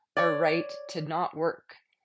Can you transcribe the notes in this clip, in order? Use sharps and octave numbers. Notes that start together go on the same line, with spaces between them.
C#5 D5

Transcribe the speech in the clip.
our right to not work.